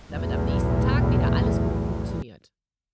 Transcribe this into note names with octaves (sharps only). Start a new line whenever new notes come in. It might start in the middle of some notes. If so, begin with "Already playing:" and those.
B1 E2 A2